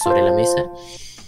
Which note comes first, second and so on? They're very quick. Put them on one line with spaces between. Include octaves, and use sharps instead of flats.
A5 F4 C5